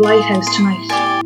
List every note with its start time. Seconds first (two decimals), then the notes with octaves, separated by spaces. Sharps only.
0.03 F4 G#4
0.47 C6
0.89 G4 D5 G#5